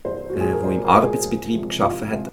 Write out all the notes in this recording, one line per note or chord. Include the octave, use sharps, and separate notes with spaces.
C2 C5
F#4
A#2 G#3
G#4
A#4
C2 C5
A#4
A#2 G#3
G#4
C2
C3 F3 G#3
C2 F4
C3 F3 G#3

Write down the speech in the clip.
äh, wo im Arbeitsbetrieb geschaffen hat.